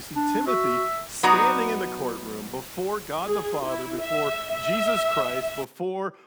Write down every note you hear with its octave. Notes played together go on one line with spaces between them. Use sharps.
D4
F#4 E5
F#3 B3 D#4 F#4 D5 A#5
G#4
E4
E5
E5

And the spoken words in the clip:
see Timothy standing in the courtroom before God the Father, before Jesus Christ, before